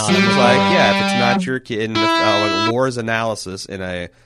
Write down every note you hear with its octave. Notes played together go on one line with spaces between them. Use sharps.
G3
E4